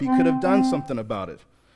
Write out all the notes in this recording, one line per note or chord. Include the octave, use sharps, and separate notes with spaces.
C4
C4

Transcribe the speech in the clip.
He could have done something about it.